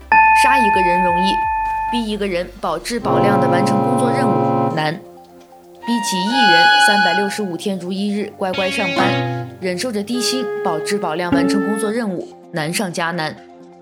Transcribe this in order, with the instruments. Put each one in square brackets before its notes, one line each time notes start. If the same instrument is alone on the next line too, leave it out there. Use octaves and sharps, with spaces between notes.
[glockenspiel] A5 A6 D#7
[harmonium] A#2 C#3 C4
[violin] A#5
G#5 F#6
[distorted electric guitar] C#4
[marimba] B2 C4 [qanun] F4 G#5 A#5
[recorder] G#4
[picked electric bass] C#4 [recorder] A4